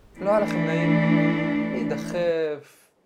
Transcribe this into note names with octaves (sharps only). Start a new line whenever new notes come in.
E3 A3 D4